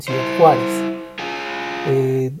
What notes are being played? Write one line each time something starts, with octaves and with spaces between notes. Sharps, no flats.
E4 C5
F4 G#4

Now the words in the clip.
Ciudad Juárez. Eh,